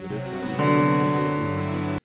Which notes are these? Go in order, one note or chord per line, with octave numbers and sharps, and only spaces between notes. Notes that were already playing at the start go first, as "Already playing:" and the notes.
Already playing: F#3
C3
F#4
B3
D3 F#3
C3
F#4
B3
F#3
G2
E4
B3